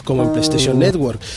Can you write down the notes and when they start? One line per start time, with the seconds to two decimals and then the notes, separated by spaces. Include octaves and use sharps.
0.18 D#3
0.59 C3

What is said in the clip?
como en PlayStation Network.